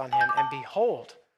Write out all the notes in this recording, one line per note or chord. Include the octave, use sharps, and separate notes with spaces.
G#5
G6
D6
A5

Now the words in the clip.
on him. And behold,